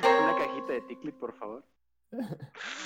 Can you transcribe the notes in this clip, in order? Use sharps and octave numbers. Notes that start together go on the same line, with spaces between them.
C4 A#4 C5 C#5